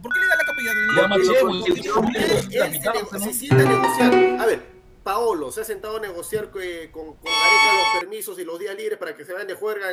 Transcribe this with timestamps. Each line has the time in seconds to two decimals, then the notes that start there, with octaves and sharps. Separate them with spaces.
0.11 F#6
0.42 D7
0.71 B6
0.89 D#6
3.51 C3
3.66 G4
3.84 A#5
4.00 B3
4.12 F#4
7.28 A4 C#6